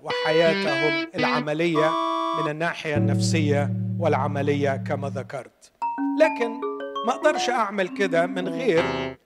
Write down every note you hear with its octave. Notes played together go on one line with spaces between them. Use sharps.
B4
G3
E4
B3
E4 C#6 D6
A2 F#3
A#5
C#4
A5
B5
G#4
C#5
C#6
E5
F4
F#5
C4 C#4
E3
E2 C3 F#4